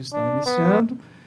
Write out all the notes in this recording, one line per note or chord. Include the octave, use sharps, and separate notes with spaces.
D4
B3